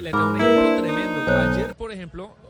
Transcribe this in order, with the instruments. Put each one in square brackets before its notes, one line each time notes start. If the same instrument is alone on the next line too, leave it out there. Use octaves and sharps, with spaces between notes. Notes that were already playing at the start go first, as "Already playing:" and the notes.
[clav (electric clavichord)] G#2 [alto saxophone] A#4 [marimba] B5 D6
[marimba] A#3 A#4 B4 [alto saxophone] E4
[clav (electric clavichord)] D4 C5
[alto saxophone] D#4
[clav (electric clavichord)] B1 [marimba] C5 C#5 F#6